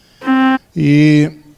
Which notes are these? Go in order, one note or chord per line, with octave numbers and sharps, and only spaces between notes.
C4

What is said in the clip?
E